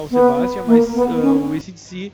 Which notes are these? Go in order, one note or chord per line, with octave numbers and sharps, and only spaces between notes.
B3
A#3
B3
C#4